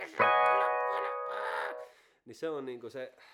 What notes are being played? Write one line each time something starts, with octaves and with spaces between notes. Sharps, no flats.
B4 C#5 D#5 F#5 G#5